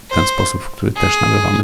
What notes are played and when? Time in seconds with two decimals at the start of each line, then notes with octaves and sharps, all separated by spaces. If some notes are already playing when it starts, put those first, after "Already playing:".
0.11 C5
0.96 G#4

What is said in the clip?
ten sposób, w który też nabywamy